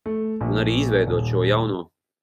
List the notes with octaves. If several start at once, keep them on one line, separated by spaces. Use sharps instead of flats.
A3
A#1
D#1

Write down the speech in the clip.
un arī izveidot šo jauno